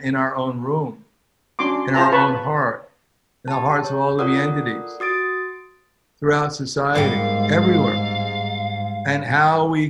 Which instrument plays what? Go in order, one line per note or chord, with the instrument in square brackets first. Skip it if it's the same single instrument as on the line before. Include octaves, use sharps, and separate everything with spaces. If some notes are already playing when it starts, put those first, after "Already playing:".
[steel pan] C#4 D4 F#4 C6 D6
F4 G#4 C5 A5 A#5
B4 A5 B5 C#6
[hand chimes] G4 A5
C#5
F4 A4 A#4 D5 F#5 D#6
F#4 D#6 A6 D7
[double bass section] G#2 [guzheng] G3 A#3 B3 [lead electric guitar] F5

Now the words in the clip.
in our own room, in our own heart, in the hearts of all living entities throughout society, everywhere, and how we